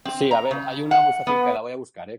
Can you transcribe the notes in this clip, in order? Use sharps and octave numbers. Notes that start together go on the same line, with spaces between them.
C4
A#5
C#3
F#5
B3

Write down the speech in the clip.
Sí, a ver, hay una muy fácil que la voy a buscar, ¿eh?